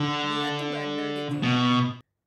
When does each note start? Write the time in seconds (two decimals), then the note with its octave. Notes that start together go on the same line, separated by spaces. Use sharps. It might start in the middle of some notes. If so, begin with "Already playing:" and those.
Already playing: D3
1.43 B2